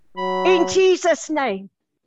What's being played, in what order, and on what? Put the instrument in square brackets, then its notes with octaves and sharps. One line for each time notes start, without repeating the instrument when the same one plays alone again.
[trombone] F#3 [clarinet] B5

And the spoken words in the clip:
in Jesus' name.